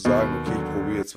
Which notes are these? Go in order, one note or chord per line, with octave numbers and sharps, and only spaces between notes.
D#2 B2
D3 F#3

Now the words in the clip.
sagen, okay, ich probiere jetzt